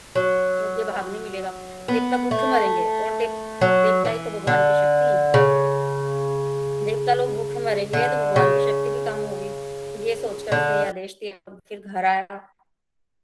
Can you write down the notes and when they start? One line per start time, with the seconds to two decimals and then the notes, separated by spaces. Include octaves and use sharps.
0.15 F#3
1.88 B3
2.31 A3
3.61 F#3
4.05 E3
4.47 D3
5.34 C#3
7.93 D3
8.36 C#3
10.52 D3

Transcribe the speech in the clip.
यज्ञ भाग नहीं मिलेगा। देवता भूखे मरेंगे और देव, देवता ही तो भगवान की शक्ति है। देवता लोग भूखे मरेंगे तो भगवान की शक्ति भी कम होगी। ये सोचकर उसने ये आदेश दिया फिर घर आया।